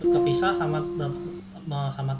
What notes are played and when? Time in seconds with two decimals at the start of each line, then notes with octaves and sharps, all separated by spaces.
0.04 F4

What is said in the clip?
kepisah sama sama-